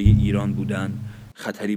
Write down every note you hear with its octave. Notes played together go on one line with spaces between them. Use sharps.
G#2 C3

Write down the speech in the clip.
ایران بودند خطری